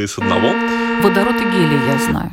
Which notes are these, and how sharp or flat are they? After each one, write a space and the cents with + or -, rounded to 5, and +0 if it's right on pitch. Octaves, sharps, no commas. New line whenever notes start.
A#3 +0 A#4 -40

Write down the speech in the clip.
и с одного. Водород и гелий, я знаю.